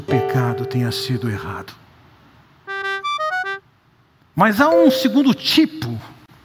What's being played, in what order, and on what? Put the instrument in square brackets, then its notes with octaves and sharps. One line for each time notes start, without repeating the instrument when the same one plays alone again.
[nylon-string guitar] G4 A4 E5 F#5
[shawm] G4
G4
D6
D#5
F#5
G4
[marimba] C5